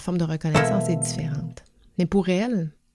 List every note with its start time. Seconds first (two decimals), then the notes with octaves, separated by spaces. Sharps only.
0.54 B2 E3 G#3 A#3 A4 E5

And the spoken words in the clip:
forme de reconnaissance est différente. Mais pour elle,